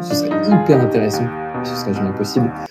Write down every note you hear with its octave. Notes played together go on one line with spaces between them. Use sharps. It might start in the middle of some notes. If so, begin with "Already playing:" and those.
Already playing: D3 F3
D4
G2 D#4
F4 G#4
D#2 D#4 G4
D#2
B2
C2
D#2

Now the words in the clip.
ce serait hyper intéressant, mais ce serait jamais possible